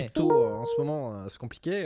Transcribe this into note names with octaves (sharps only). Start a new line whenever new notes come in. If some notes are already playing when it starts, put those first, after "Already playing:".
D#4
F4
A#4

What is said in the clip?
crypto euh, en ce moment euh, c'est compliqué.